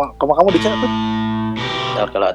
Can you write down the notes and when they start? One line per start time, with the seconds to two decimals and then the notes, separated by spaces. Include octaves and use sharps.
0.49 A2
1.57 B2 G4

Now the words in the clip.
kamu kamu dicat tuh? Nah, kalau